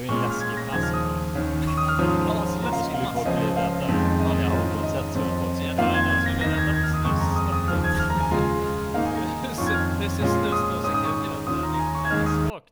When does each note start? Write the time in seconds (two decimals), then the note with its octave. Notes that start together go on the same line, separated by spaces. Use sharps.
0.09 A#2 G#3 C#4 F4 C#6
0.30 F6
0.40 G#6
0.57 A#6
0.72 D#2 C#3 F3 G#6
0.83 F6
0.94 D#6
1.35 D#2 D#3 C#4
1.67 C#6
1.78 D#6
1.88 F6
1.99 G#2 F3 C#4 F4 D#6
2.62 C#2 C#3 A#3 F4 A#5
2.72 F5
2.83 D#5
2.94 F5
3.17 F5
3.25 C#2 C#3 F3 C#4 D#5
3.57 F5
3.88 F2 D#3 G#3
4.20 D#5
4.52 G#2 D#3 C#4 F4
4.83 D#5
4.99 D#5
5.15 F2 F3 C#4
5.78 F2 D#3 A#3 F4 F5
5.94 G#6
6.10 G#6
6.26 A#6
6.41 D#2 D#3 A#3 D#4 A#6
6.57 G#6
6.73 G#6
6.83 F6
6.94 D#6
7.05 F2 C#3 G#3 C#6
7.20 A#5
7.36 D#6
7.52 D#6
7.68 D#2 C#3 F3 F6
7.84 G#6
7.99 F6
8.10 A#5
8.21 G#5
8.31 C#3 G#3 F4
8.94 G#2 D#3 A#3 D#4 F5
9.05 G#5
9.15 A#5
9.57 F2 D#3 C#4 F4 C#6
9.67 G#6
9.74 F6
10.21 A#2 G#3 C#4 F4
10.52 D#6
10.84 G#2 D#3 C#4 D#6
10.94 D#6
11.05 C#6
11.47 D#2 D#3 C#4 F4 D#6
11.63 A#5
11.74 A#5
11.79 G#5
11.95 C#6
12.05 G#6
12.10 D#2 D#3 G#3 D#4 F6
12.26 D#6